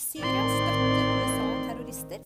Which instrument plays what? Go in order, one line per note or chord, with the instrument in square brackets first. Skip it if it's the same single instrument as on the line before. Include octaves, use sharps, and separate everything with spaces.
[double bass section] A1 D#3 C4 [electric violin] D5 C6